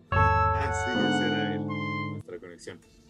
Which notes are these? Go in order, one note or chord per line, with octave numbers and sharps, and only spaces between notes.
G1 D#2 A4 C#5 E6
F#5
G#2 D3 B3
C6